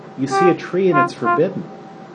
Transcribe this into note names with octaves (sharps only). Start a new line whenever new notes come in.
G4
F4
F4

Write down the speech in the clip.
you see a tree and it's forbidden,